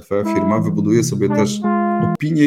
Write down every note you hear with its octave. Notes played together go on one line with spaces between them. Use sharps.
G#3 E4
E3
C3
G#3 D4
G#3 F4
E3